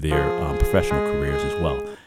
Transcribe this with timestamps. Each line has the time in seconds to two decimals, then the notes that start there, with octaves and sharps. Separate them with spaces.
0.11 F3 G#4
0.51 G#4
0.91 G#3
1.30 G#4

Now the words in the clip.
their um, professional careers as well.